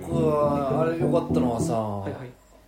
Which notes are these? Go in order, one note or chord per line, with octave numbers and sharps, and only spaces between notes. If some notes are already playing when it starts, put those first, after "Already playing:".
E2 D3 A3 E4
E2 D3 A3 E4
D3 B3 D4 A4
D3 B3 D4 A4
E2 E3 B3
E3